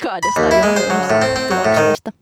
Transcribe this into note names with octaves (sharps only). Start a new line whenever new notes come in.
B5
D#2
E4
G#3
C5
F#3
A2
C4
C4
F#3
A2
D#3